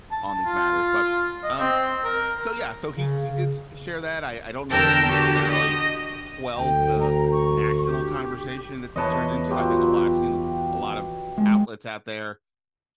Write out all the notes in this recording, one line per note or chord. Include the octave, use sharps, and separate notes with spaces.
A5
F4
D#5
C4
A#4
C#3
E2 D3 A#4 G5 A5 E6
D3 F#4 G4
D#5
D2 G5
A#5
C#6
G4
E2 B4 C#5 D#5 A5
F#3 F4 G4
G#3